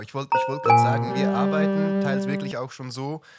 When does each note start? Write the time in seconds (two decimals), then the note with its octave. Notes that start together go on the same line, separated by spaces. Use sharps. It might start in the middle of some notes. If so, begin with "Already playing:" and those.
0.32 C5 A#5
0.66 A#2 A#4 G#5
1.11 G3